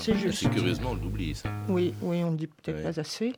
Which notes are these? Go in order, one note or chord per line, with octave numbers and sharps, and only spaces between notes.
G3 A3
A2 C3 A#3 D4
G#1
G#2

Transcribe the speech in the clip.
C'est juste. curieusement, on l'oublie ça. Oui, oui, on ne dit peut-être pas assez.